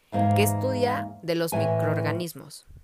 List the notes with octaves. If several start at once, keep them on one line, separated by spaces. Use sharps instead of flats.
E2 G#2 A#3
A2 E3 G#5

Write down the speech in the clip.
que estudia de los microorganismos,